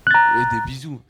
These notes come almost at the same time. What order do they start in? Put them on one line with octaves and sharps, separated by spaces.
F#6 A6 A#5